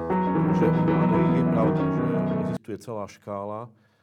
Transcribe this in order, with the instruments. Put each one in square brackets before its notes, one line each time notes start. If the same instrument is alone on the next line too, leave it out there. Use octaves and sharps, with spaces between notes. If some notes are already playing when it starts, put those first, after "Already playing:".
Already playing: [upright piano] E2
[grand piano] F#3 [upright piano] F#4
[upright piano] C#4
[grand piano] E3
[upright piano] D#3 [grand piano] F#3
[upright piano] B2 [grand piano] E3
[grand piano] F#3 [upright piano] D#4
[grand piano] E3
[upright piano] B2
[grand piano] F#3
[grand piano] E3 [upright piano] E4
[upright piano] B3
F#2
[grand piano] D#3 [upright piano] F#4
[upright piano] C#4
B2
F#2
A3